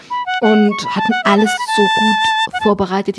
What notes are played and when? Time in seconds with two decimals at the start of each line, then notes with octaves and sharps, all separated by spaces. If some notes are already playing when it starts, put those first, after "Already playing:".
0.10 B5
0.26 F#5
0.42 F#5
0.70 C#6
0.84 B5
0.97 A5
1.10 F#5
1.24 E5
1.37 A5
1.45 F#5
1.59 B5
1.67 A5
2.53 F#5
2.60 A5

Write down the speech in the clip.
und hatten alles so gut vorbereitet.